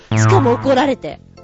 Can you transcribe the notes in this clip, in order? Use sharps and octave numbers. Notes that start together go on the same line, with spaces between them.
A2